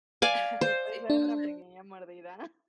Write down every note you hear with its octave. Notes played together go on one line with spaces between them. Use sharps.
D5 F5 G#5
C5
D4